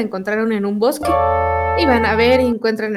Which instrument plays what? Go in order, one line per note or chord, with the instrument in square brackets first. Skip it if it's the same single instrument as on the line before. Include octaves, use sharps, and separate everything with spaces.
[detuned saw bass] E2 [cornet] A4 [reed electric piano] C#5 D5 F5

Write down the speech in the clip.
encontraron en un bosque. Y van a ver y encuentran